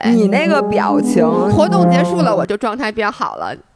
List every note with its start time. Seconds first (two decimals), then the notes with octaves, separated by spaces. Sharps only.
0.10 F#3
0.23 G3
0.36 G3
0.49 G#3
0.88 D4
1.01 B3
1.14 A#3
1.27 G#3
1.66 F3
2.05 F3
2.18 E3